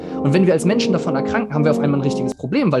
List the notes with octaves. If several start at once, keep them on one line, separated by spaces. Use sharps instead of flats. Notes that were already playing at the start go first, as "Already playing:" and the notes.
Already playing: F2 D#3 F#3
G#3 C4
F2 C3 D#3 G#3 A#3
G#3 C4
F2 C#3 F#3 A#3
G#3 C4